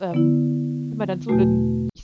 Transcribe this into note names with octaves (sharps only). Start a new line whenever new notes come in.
D3 B3 E4
E2 B2 A3 F#4